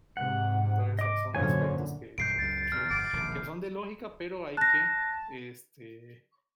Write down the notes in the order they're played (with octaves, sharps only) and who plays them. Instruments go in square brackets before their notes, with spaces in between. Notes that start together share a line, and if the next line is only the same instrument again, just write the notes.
[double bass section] G#2 C3 [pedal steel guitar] F#5
[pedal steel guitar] D#5 D6
[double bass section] F#2 A#2 D3 [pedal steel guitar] C5 C#5 G#5
[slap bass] B1 G2 E3 [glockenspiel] G6 C7 D7
[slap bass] C#2 F#2 [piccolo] A6
[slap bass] E2 C3 E3 [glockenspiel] F6
[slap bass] G1 F2 A2 [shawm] D6
[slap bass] E1 A#1 D#3
[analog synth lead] A5 [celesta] F#6 A#6